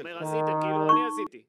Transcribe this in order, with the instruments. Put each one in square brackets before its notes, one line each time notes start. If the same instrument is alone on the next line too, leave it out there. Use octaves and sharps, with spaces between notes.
[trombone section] D#3
[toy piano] D#4 C#6